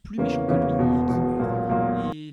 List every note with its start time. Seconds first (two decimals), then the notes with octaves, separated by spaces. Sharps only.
0.18 E2 C#3 E3 A#3 C#4
0.48 E2 C#3 E3 A#3 C#4
0.78 E1 E2 B2
1.09 E1 E2 B2
1.39 B1 A#2 A#3
1.69 B1 A#2 A#3